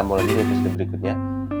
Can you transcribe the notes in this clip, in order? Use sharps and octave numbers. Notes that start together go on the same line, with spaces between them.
F4
G4
B3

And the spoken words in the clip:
sambung lagi di episode berikutnya.